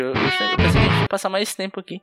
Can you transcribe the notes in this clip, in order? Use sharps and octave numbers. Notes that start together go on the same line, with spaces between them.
D#2 A2
F#4
F2 A2 E3
D1 G2 A#2 C#3 A3
A2 C#3 E3